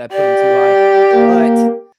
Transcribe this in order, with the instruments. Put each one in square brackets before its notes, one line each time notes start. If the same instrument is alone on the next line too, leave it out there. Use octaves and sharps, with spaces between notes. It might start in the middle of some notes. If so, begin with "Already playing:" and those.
[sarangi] G4 [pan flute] D5
[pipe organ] A#3